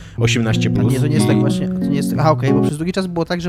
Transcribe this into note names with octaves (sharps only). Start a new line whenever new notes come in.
A#2
F3 B3
B2
G#3 D#4 F#4
F#3
A#3 C#4
B2
G#3 C#4 F#4